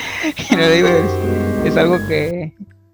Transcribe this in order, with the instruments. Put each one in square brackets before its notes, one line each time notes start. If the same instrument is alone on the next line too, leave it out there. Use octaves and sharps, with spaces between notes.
[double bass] F#3 [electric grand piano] C#4
[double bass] F#2 D#3 [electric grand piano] F#4 G4 C5
[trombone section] G2 B2 G#3
[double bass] D2 D#3
[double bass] G1 [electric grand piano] G#6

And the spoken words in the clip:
Y le digo es algo que,